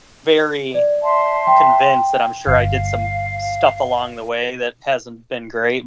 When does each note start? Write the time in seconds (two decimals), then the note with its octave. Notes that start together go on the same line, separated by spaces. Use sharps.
0.74 D5
1.02 E5 A5 C6
1.47 G5
2.47 G1 F5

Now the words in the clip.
very convinced that I'm sure I did some stuff along the way that hasn't been great.